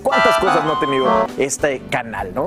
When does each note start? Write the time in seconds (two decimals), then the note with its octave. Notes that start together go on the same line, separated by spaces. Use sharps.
0.12 E5 G5 A5 B5 D6 F6
0.46 A#3 C4 F#5 G#5 D#6 F#6
0.66 C6
1.04 F#3 A3 A#3